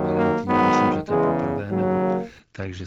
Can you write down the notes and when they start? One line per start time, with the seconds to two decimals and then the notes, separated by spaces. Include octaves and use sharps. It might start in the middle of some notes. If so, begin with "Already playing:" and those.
Already playing: D#2 D#3 F#3
0.19 A#3
0.48 G#2 D#3 F#3 B3
1.09 E2 C#3 E3 G#3
1.70 D#2 C#3 F#3
2.01 A#3